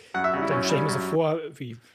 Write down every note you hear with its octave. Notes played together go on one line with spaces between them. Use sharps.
F#2 F#5
E5
C#3 G3
E4
F#2 C#4
C#3 G3
F#2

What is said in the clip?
dann stelle ich mir so vor, wie